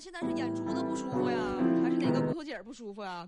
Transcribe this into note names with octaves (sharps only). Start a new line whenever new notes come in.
A2 E3 G3 B3 E4
E3 G3 C4 E4 A4
C#3 F#3 B3 D4 F#4
F3 A3 C4 E4
C3 D#3 G#3 B3